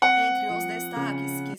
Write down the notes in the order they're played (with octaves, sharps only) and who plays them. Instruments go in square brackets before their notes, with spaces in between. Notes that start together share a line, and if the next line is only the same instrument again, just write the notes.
[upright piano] C4 [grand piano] F#5
[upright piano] F3
C#3